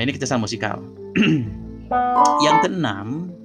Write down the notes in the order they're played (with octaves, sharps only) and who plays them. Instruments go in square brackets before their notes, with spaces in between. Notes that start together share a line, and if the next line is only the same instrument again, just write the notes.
[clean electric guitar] B3
[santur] D4 B5 C6
[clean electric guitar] A4